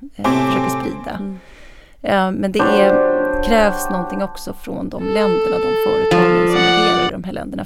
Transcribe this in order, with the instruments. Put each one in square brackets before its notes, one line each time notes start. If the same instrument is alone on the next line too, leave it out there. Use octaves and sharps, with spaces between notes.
[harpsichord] A2 C3 A3 [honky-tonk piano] C4 [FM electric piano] G#5 D6
[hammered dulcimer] F#3 D4 G4 C5
[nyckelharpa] A4
[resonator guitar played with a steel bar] F3
[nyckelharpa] D5 F#5